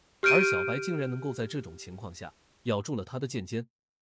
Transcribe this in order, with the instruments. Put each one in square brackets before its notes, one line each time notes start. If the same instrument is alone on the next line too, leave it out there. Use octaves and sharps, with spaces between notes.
[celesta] G4 F6 G6 D7 D#7